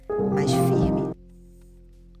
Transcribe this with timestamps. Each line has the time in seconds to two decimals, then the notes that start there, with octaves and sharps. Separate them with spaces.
0.10 G#4
0.18 C2 A#4
0.32 G4
0.46 C3 F3
0.53 G4
0.59 F4
0.72 C2 D#4